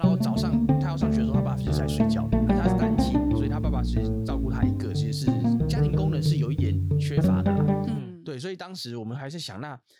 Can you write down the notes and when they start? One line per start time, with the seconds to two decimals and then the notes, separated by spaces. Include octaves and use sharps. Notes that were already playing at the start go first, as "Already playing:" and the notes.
0.03 C3 F#3
0.20 A3
0.36 D2 A3
0.53 A#3
0.69 D3 C4
1.01 D2 A3
1.34 C3 G3
1.67 D2
2.00 A2 A3
2.32 A#1 A3
2.49 G3
2.65 A#2 F#3
2.82 A3
2.98 C2 C4
3.14 D4
3.31 A2
3.64 A#1
3.96 A2
4.29 A1
4.62 G2 C4
4.94 D3
5.27 A#2 C4
5.44 A#3
5.60 C2 D#3
5.77 D3
5.93 G2 D#3
6.26 D3
6.58 F#2
6.91 D3
7.17 D#3
7.24 F#2 F#3
7.46 G3
7.57 D3
7.68 G3